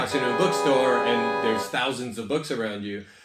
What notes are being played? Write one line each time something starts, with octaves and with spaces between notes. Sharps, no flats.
C#3 G3 G#4 B4 G#5 D#6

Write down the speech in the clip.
walks into a bookstore and there's thousands of books around you.